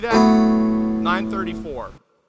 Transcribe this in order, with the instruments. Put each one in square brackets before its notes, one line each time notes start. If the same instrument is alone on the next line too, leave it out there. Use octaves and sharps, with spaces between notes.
[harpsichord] A2 F#3 B3